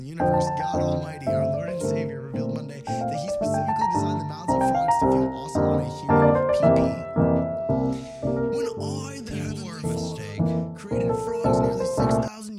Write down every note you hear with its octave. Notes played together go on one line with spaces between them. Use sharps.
F2 D3 F3 C4 G5
A5
A5
G5
F2 D3 F3 C4
G2 D3 A3 C4 E5
E5
D5
C5
G2 D3 A3 C4 A#4
A#2 A3 C4
A#2 A3 C4 G5
F5
D5
D5
G2 D3 A3 E5
G5
A5
A#5
G2 D3 A3 A5
C2 C3 G3 C4 A#5
G5
F5
A#5
C2 C3 G3 C4
F2 D3 G3 A#3
F2 D3 G3 A#3 A5
D5
C5
D5
F2 C3 E3 A#3 E5
F2 C3 E3 A#3
C2 C3 G3 A#3
C2 C3 G3 A#3 D5
A#4
A#4
A4
G2 D3 A3
G2 D3 A3
F2 E3 A#3 A4
F2 E3 A#3
C2 A#2 F3 C4 A#4
A4
A#4
C2 A#2 F3 C4 A4
A#4
C5
C2 A#2 A3 C4